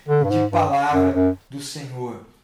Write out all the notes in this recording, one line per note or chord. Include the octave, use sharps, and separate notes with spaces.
D3
G2
G#2
G2
F#2
F#2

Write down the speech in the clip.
e de palavra do Senhor.